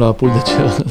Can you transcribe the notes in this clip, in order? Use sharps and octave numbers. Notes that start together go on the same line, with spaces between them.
G#2
G3 D4 F4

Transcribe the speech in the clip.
לפולדצ'ר,